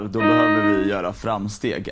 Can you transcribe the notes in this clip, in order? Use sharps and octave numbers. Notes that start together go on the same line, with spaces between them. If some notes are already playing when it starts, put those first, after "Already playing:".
D#4 D#5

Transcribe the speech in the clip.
då behöver vi göra framsteg.